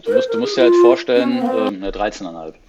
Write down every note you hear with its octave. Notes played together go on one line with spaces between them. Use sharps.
A#4
C5
A#4
G#4
F4
C#4
C4
A#3
C4